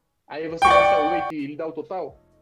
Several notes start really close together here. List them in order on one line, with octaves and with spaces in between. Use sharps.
G5 C#6 F#5 D5